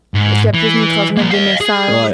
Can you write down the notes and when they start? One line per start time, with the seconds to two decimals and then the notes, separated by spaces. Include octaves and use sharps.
0.15 G#2
0.55 E3
1.17 F3 A#3
1.31 D#5 F5
1.61 G#4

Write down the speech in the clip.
Qu'elle puisse nous transmettre des messages, Ouais.